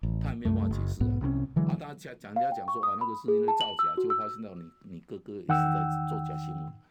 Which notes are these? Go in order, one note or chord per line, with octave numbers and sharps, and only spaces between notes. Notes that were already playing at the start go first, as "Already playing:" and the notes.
A1
C2 F#2 A3
F#1
B1 G#2 B3
C2 C3 G#3 C#4
D3 E3 F#3 G#3
F5
G5
C#6
D#6
B5
G#4
A5
F#7
E6
F#4
E6
E2 D#3 F#5 G5 E6